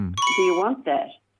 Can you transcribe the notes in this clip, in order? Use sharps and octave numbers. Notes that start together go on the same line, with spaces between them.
B5 C#6 C#7 D7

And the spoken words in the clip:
Do you want that?